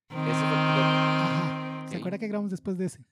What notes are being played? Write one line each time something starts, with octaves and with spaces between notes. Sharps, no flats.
D#3 C4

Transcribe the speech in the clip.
Ese fue el piloto. Ajá. ¿Se acuerda que grabamos después de ese?